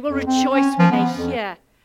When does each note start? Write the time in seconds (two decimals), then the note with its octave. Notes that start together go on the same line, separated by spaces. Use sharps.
0.09 F2
0.27 C4
0.54 C#4
0.79 F3
0.92 B3
1.17 F2